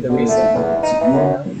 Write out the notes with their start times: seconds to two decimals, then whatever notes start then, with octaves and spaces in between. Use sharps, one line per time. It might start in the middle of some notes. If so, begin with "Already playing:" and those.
0.09 D3
0.29 A3
0.55 E2
0.83 D#4
1.01 E3
1.14 F#2